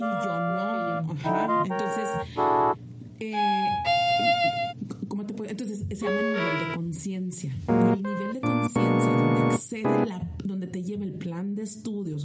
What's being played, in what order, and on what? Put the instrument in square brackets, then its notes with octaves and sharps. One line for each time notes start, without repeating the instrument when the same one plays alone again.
[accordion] D5 F5
D3 D#4 E4 G5
F4 D#5 F5 C6
A#4 C#5 G5 A#5
D4 E4 F#4 G#4 A4
[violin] G#5
F5
[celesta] G#4 [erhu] C#5
[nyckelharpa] E4 A#4
[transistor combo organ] A#2 F#3 G#3 A#3
C5
A#2 D4 D6
B2 G#3 A#3 D4 C#6
C3 G#3 B3 D4 E4 G#4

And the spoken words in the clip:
Y yo no. y yo no. Ajá. Entonces, eh, ¿cómo te? Entonces se llama nivel de conciencia. Y el nivel de conciencia donde accede la, donde te lleva el plan de estudios